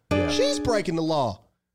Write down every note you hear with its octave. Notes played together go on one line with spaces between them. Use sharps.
D4 G#4 D5